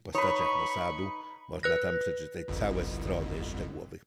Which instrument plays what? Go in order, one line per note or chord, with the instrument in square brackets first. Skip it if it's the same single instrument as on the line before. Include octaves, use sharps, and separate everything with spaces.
[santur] D#4 B4 [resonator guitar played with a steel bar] C#5 [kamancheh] B5 C#6
[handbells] B4 F#6 A#6
[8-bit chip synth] G1 C2 F2